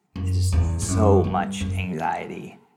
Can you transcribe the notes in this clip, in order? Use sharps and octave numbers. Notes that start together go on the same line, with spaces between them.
F#2
E2
G2
F#2
G2
F#2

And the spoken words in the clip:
it's just so much anxiety.